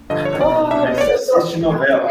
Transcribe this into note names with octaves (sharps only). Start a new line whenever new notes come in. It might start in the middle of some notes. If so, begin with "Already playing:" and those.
G2 D3 F3 D#5
C#5
C2 B2 D5
D#5
C2 B2 E5
D#5
C#5
D5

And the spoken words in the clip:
Olha, eu tô, novela.